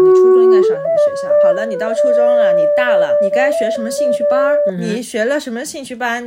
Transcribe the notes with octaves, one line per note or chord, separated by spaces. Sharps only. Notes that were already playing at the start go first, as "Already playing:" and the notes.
Already playing: F#4
A4
C#5
E5
D5
C#5
D5
C#5
B4
E5
D5
D5
D5
D5
E5
C#5
D5
D5